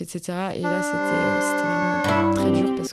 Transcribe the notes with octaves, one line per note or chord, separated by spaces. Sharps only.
D4
G3 C5
C#5
G2 E4
C4 G4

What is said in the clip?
etc. Et là, c'était vraiment très dur parce